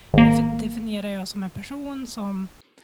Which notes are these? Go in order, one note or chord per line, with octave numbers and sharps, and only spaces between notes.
G#1 A#3